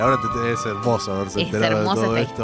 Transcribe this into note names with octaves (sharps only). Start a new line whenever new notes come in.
C#6 D#6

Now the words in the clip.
Ahora te es hermoso haberse Es enterado de hermosa todo esta esto.